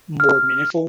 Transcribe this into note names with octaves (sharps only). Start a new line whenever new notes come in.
F6